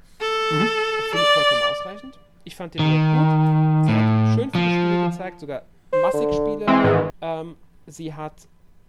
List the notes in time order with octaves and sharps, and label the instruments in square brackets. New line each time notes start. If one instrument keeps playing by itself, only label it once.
[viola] A4
D5
[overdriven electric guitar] D#3
A2
F3
[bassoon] C5
D3
[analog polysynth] E3 G#3 C4 [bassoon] E4
[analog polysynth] G#2 D#3 E3 [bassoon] B3